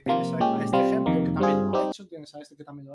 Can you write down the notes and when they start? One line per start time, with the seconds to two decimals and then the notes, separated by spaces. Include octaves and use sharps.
0.06 C3 F3 A#3 F4
0.40 A#2 G#3 C#4 G4
0.73 C3 G3 C4 F4
1.06 F2 C3 D#3 A#3
1.39 G2 G3 C4 F4 G#4
1.73 G3 C4 D#4 G4